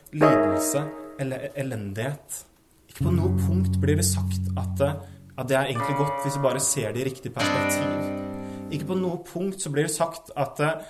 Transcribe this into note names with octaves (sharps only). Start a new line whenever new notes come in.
D#4 G#4 A#4 C#5 D#5 E5
F#2 C#3
C#3 D5
G2 C4 D4 D5 D#5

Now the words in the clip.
lidelse, eller elendighet. Ikke på noe punkt blir det sagt at, at det er egentlig godt hvis vi bare ser det i riktig perspektiv. Ikke på noe punkt så blir det sagt at